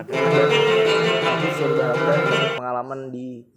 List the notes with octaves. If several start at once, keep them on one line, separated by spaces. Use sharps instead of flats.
G4
C3 E3 A4
E3
D3 F3
G3 A#3
F3 A3
E3 G3
A#3
F3 A3
E3 G3
D3 F3
D3 A#4
D3
C3 E3
D3 F3
G3
F3 A3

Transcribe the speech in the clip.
ada ada. ada. So- aku sorry banget aku nggak nggak punya pengalaman di